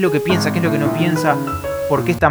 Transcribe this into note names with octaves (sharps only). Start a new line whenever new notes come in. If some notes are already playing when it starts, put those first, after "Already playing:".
G#4
G#1
A2
A#1
D#3
B4
C#3
E6
C#5
A#2